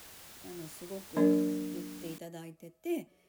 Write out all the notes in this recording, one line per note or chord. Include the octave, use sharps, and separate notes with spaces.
E3 F#3 A#3 D4 A#4